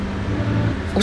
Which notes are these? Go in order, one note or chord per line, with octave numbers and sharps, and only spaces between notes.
A2 E3 D4